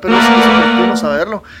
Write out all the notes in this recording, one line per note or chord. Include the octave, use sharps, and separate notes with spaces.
A3 A#3 A#4 B4 D5 F#5